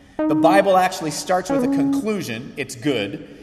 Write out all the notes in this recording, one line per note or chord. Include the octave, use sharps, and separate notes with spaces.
D#4
C#4
B3
C#4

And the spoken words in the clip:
The Bible actually starts with a conclusion, it's good,